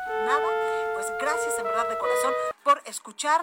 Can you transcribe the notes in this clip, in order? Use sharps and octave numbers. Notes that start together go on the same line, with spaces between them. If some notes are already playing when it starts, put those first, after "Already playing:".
Already playing: F#5
A4
F5
A#4 F5
E5
B4 D#5